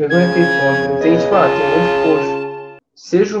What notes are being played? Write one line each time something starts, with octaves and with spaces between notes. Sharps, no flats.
C#3 F3 G#6
F2
B3 D#5
F4 A5